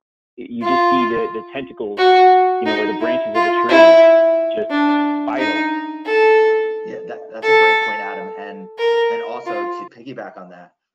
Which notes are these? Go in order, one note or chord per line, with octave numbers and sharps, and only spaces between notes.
F4
F#4
D#4
E4
F4
E4
D4
D#4
A4
A4
A#4
F4